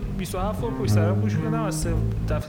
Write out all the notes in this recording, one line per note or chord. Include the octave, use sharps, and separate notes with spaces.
G1
F#1
C3
G#2
D#3
A1
A1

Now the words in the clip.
27 بار پشت سرم گوش کنم از. دفعه